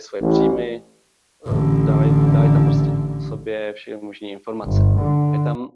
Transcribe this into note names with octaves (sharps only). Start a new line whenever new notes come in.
A1
A1 D3
G1
D3